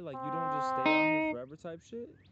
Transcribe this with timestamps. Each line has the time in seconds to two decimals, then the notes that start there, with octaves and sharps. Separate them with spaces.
0.16 C4
0.86 D#4